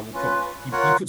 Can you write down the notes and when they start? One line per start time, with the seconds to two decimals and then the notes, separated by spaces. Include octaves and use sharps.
0.13 C#4 F4 B4
0.72 F4 A#4 C#5 F#5